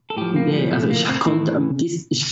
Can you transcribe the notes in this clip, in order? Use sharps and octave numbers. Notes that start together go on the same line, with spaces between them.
A4
A2 F3 G4
A#3
G3
A3
A#3
C4
A2 E3 E4